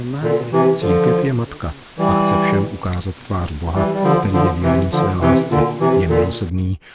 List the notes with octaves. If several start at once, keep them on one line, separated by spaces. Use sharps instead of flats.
A#2 D3
C3 E3
D3 F3
E3 G3
E3 G3
G3
D3 F3
D3 F3
C3 E3
D3 F3
C3 E3
A#2 D3
C3 E3
A#2 D3